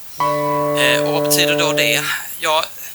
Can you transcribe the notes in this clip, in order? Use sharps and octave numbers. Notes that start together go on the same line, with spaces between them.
D3 D5 B5 C#6